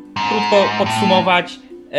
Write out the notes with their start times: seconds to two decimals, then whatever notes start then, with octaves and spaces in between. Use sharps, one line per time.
0.16 G#2
0.86 A2